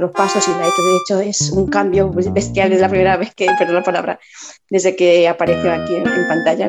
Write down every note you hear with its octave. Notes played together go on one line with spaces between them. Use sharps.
F4 G4
D6
D3
C#2
D4
D#2
G2
F#2
A#1
G#3
G2
D2
G#5
E2 D#5
A#3 C4 A6